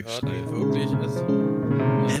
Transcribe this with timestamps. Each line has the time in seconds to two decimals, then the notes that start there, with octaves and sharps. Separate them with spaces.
0.23 A#2 C#3
0.46 D#3
0.58 C#3 G#3 C#4 G#4
0.70 C3
0.92 A#2 C#3
1.16 F3
1.28 G#3 C#4 G#4
1.40 D#3
1.63 A#2 D#3
1.71 C#3
1.79 C3
1.88 C#3
1.97 G#3 C#4